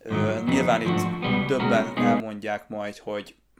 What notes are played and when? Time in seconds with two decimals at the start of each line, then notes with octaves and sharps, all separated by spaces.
0.11 G#2 D#3 F#3
0.47 F2 C#3 F#3 B3 D#4
0.86 G#2 F3 A3 D4 F#4
1.22 C#2 B2 G3 B3
1.60 B2 G#3 C#4 F#4 A#4
1.97 B2 G#3 B3 D#4 G#4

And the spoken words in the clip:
Nyilván itt többen elmondják majd, hogy